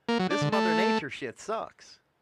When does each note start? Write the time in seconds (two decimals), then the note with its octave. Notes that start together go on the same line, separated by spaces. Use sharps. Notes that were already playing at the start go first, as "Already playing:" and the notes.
0.09 A#3
0.19 F#3
0.30 D4
0.41 D3
0.52 A3